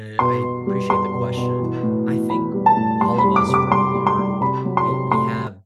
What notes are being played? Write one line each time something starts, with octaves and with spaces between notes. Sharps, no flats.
B2 C6
B2
G3
G3 C6
B2
B2
E3
A2
E3
E3 B5
G3
A5
A2
G3 C6
B5
G3
D6
C3
D6
G3 C6
G3
C6
G3
C3 B5
F#3
C6
C3
A3 C6